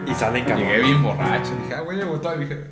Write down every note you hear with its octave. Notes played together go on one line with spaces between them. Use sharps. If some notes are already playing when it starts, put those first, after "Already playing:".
Already playing: C#3 F#3
E2
C#3 F#3
E2 D6
B2 F#3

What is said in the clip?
Y salen cabrón. Llegué bien borracho. Dije, ah, güey, todavía dije.